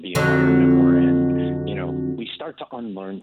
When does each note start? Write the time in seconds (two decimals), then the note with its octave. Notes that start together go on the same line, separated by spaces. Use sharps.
0.15 F2 D3 F#3